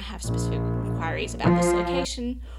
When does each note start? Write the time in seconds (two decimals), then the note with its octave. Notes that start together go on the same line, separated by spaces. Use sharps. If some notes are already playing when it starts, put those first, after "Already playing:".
0.24 A#1
1.42 F3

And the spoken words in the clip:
have specific inquiries about this location